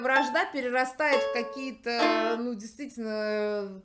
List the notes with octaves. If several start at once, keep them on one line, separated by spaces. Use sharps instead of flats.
A5
A4 C#5
A3 D#4 F4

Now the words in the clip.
вражда перерастает в какие-то, ну, действительно,